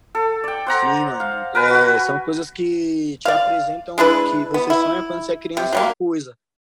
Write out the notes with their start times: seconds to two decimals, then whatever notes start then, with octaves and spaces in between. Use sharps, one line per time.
0.15 A4
0.44 D5 G5
0.66 C5 F#5 A#5
1.20 F5
1.55 A#4 B4 G#5
1.71 F#4 B4
3.25 D5 F5
3.98 G#3 D4 E4 B4
4.54 B3
4.70 E4
5.57 C3
5.73 F#3 G3 A#3